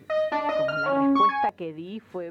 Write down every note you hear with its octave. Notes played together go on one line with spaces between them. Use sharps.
D#5
D4
D#5
F6
C#4
C#6
G#5